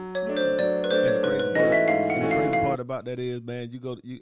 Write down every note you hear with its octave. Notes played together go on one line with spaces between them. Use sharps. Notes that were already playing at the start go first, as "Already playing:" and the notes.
Already playing: F#3
C#5
A3 D4
C5
F#3 D5
B4
A3 D4 C5
C#5
G#2 B4
B4
E3 A3 C#4 F#4 D#5
E5
G#2 F5
F#5
E3 A3 C#4 F#4
F5
F5